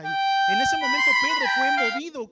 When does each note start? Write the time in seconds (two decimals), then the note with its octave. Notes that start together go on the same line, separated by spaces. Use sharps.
0.04 G5
0.82 B5
0.99 C6
1.14 B5
1.30 B5
1.45 G5
1.77 F5